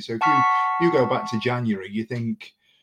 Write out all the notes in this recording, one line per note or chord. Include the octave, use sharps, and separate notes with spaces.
F#5 A5 C#6 F6 B6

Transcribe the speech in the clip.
So if you you go back to January, you think